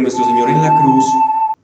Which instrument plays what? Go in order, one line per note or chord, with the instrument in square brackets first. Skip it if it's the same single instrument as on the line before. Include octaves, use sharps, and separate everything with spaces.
[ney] A5